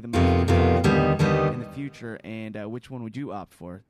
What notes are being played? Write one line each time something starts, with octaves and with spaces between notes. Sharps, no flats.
F2 C3 D#3 B3 F4
F2 C3 D#3 B3 F4
D#2 D3 G3 B3 D#4
D#2 D3 G3 B3 D#4